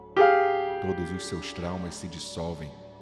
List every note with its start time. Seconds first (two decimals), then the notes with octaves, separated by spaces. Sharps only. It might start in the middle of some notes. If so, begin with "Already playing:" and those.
0.16 G4 G#4 F5